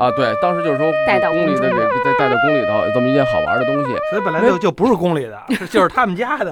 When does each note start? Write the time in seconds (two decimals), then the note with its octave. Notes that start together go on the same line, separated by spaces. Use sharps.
0.08 D5
0.65 D#5
0.79 D#5
0.92 D#5
1.48 D5
1.62 D#5
1.72 B4
1.78 D5
1.91 B4
2.05 B4
2.19 G#4
2.34 F5
2.48 D#5
2.62 D#5
3.47 F5
3.61 D#5
3.75 D5
3.85 B4
3.94 D5
4.03 D#5
4.18 B4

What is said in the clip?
啊，对，当时就是说带到宫里的给再带到宫里头有这么一件好玩的东西，所以本来就就不是宫里的，就是他们家的。